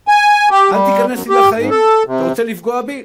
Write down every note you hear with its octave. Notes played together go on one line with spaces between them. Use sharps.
G#5
G4
G3
F#2
G4
G#2
A4
C3